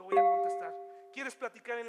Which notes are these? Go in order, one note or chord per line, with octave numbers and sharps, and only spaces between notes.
G4 F5